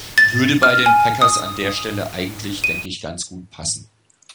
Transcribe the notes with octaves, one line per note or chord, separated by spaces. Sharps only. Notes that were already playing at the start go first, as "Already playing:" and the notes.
A6
F6
G#5
D#6
D#7